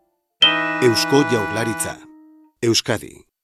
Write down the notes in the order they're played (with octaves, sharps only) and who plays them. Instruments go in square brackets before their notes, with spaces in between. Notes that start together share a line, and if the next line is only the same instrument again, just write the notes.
[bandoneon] E3 B4 [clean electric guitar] D#4 D#5 E5 [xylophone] G7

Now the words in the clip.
Eusko Jaurlaritza. Euskadi.